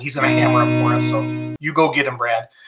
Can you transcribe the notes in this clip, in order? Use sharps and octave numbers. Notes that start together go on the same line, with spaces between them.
B2 D#4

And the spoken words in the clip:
he's going to hammer him for us. So you go get him, Brad.